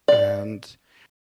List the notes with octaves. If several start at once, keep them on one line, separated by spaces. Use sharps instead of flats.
D5